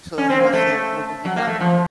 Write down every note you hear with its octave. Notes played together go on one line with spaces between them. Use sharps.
C#4
C4
A#3
A3
F#3
A#3
A3
F3